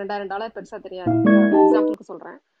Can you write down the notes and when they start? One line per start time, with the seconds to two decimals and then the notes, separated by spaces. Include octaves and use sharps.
1.06 A#2 E4 F5
1.24 G#3 A#3 E4 D5 C#6 G#6
1.51 D#4 G4 A5
1.70 D#4 B4